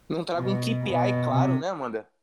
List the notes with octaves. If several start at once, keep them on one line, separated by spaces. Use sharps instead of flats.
B2
B2
C3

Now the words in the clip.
Não traga um KPI claro, né, Amanda?